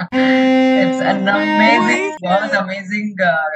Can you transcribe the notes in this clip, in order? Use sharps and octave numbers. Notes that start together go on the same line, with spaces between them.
C4
D#4